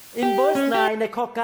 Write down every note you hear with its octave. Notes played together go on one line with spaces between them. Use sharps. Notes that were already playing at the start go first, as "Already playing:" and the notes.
G4
C#4
G4